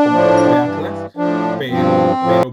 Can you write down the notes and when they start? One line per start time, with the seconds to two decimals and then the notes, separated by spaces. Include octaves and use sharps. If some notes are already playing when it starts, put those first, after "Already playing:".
Already playing: D4
0.11 A2 F3
0.64 G2 E3
1.17 A2 F3 D4
1.70 G2 F3 C4
2.23 A2 F3